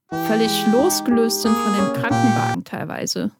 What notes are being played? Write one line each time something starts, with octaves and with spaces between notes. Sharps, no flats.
E3 G4
G#3
D#4
G4
A#3 G#4
C#4
A#2 G4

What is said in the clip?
völlig losgelöst sind von dem Krankenwagen teilweise.